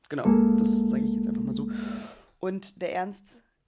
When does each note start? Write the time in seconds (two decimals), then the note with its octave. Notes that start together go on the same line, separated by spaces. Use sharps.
0.25 C2 G#3 A#3 A4